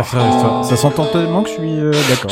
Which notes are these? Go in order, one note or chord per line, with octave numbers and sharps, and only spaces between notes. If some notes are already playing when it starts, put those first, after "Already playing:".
B2 A3 C4 C#4
G#4 A4 E5
A3 D#4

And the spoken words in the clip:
affaire avec toi. Ça s'entend tellement que je suis euh, d'accord.